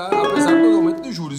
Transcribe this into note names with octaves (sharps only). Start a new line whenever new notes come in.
G#4
C#5
D4
E4